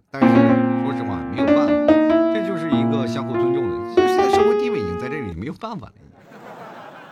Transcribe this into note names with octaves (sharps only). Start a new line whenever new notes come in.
A#2 C4
C#4
C4
C#4
D4
D4
D#4
E4
A#2
F4
F#4
G4
G4
G#4